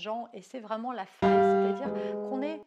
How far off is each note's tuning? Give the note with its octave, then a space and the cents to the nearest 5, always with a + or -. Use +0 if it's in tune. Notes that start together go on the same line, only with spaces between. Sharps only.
G3 +0 F5 +0
G#3 +0 B4 +30